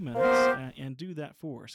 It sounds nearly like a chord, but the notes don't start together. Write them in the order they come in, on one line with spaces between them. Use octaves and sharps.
A#3 C5 A#4 B3 G4